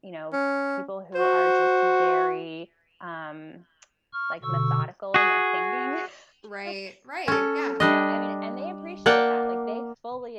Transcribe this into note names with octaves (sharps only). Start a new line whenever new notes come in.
C#4
F#4 C5
C#6 F6
B2 D3 C#6 E6
F#4 G#4
C#4 A4
G3 D4 D#5
A#3 D5 F#5 G5 A5